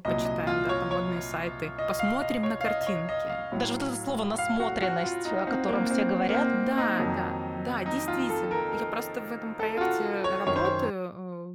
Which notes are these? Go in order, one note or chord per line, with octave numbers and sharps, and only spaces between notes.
C2 A#2 F#3 D#5
D#5
F4
C#5
C#5
D#5
F5
D#5
C#5
F5
D#5
D#5
C#5
D#5
F5
A2 F#3
F5
F#4
F#4
F4
D#4
C4
A#3
C4
A#3
C4
D#4
F2 D#3 F#3
D#4
F4
A4
A#4
A#4
A4
F4
F#4
C#5
F#2 D#3 F#3 C#5
C5
C#5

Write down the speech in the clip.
почитаем, да, там модные сайты, посмотрим на картинки. Даже вот это слово «насмотренность», о котором все говорят. Да, да, да, действительно. Я просто в этом проекте работаю,